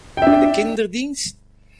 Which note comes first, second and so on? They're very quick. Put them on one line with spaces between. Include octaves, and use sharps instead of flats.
G5 E5 D4